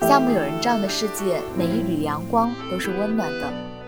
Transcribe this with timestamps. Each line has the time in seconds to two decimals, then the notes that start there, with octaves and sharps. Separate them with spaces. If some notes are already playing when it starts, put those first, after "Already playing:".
0.01 E3 A3 E4 G4
1.58 A2 F3 C4